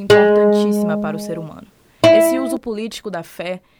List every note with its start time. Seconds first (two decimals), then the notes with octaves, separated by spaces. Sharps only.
0.10 G#3
2.04 E4